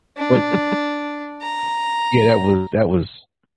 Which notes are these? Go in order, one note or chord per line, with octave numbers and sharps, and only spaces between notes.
D4
A#5